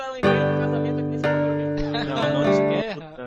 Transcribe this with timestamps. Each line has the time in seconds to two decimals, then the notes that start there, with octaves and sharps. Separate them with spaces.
0.23 G2 D3 B3 G5
1.24 D3 A#4
2.22 D3
2.44 G3 A3